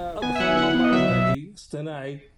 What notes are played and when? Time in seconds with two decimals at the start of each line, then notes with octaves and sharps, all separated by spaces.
0.22 B3 G#5
0.35 E5
0.40 F#3 F#5
0.57 E4 F#5
0.74 B3
0.84 D#5
0.92 F#3 E5
1.09 B2